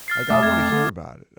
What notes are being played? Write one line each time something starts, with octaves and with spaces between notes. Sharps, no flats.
F6 A6 C7
B2 A3 E5 D6 D#6
F2 G#6
D3